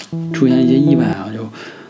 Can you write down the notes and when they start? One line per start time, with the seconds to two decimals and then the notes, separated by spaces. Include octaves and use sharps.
0.13 E3
0.31 E4
0.50 E4
0.68 E3
0.87 E3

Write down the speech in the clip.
出现一些意外啊，就